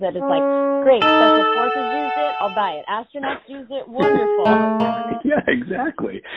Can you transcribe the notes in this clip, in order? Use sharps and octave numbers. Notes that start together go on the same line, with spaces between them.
C#4
D#4 A4
F#5
G#4
A3
A#3